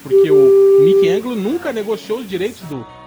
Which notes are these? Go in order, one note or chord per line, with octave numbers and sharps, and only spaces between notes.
G4
G4